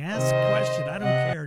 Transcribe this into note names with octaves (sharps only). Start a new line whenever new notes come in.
C3 D#3 C5 D#5
C3 D#5 F#5